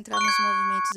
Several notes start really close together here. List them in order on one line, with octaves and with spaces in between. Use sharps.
C#6 F#6 D7 C#7 G#6